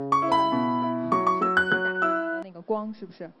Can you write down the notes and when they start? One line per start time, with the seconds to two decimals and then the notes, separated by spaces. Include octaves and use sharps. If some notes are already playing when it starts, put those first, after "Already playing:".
Already playing: C#3
0.12 C#6
0.22 E4
0.32 B5
0.52 B2
0.82 E4
1.12 F#3 C#6
1.27 C#6
1.41 F#3 E6
1.57 F#6
1.72 F#3 F#6
2.02 E4 E6